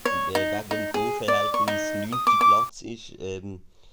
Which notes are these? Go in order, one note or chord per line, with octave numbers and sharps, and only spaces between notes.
C#5
D#4
D#4
G#4
D5
C#6
D#4
D#6
D6
D6